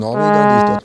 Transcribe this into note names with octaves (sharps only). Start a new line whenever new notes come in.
G#3